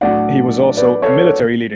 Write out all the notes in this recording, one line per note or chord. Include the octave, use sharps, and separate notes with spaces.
A2 F#3 A3 D4 D5 F#5
B4 D5
A4 C#5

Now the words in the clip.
he was also a military leader.